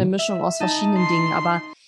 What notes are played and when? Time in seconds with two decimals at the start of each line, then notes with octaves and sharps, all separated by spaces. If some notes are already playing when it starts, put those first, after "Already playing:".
0.19 E5
0.60 D#4 A5
0.97 C6